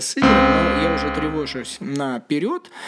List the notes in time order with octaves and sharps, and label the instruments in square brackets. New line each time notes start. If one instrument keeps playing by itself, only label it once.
[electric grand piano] C#2 C4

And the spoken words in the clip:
сыграна, но я уже тревожусь наперед.